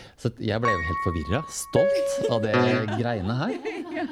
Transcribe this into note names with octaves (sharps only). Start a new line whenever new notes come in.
C#6 A#6
C#5
B2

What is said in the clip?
Så jeg ble jo helt forvirra. Stolt av det greiene her.